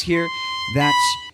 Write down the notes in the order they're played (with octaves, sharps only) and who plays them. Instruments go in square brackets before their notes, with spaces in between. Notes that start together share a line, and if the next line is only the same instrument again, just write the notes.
[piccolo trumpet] C6
B5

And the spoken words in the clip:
here that,